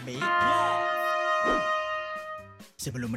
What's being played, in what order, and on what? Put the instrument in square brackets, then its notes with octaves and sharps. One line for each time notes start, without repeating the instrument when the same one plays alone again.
[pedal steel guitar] F4 [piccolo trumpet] D#5